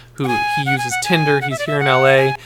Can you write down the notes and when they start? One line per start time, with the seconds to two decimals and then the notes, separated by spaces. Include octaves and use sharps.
0.24 F#5
0.28 G#5
0.66 F#5
0.78 G#5
0.91 F#5
1.04 G#5
1.41 F#5
1.51 E5
1.59 D5
1.67 E5
1.80 F#5
2.17 G#5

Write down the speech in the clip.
who he uses Tinder. He's here in LA.